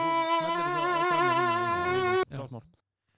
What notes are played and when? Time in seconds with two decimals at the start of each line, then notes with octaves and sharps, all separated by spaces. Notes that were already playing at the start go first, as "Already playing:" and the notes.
Already playing: E4
0.55 F4
1.85 F#4